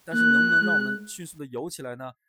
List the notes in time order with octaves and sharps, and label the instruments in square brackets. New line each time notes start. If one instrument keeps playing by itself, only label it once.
[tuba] A#3 [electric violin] F#6
[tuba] G#3